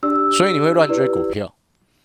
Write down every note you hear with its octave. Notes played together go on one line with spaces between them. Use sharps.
D4 G4 D5 E6
E4 G4 B4 D5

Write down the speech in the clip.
所以你会乱追股票。